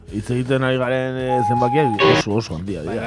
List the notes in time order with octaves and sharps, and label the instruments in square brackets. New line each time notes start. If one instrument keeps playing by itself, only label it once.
[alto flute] G#5
[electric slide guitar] D#3 B4 C#5 [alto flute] G4